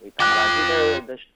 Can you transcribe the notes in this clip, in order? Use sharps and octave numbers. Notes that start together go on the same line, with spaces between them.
F4 G5 D6 F#6